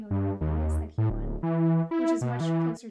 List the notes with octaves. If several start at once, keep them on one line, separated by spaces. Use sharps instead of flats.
G2
D#2
A2
D1
E3
E4
B2
E3